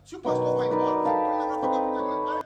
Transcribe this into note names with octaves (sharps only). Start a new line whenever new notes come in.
B2 D#3 F#3 B3
D#4 A#4 B4 D5
G4 A4 F5 A5
C4 D#4 B4
C#5